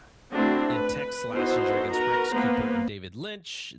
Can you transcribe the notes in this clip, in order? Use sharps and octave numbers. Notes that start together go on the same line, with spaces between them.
A3 C4 D4 E4 F#4
B4
B3 D#4 E4 F#4 A4 C5
F#4 A#4 B4 A#5
A#3 B3 B4 C5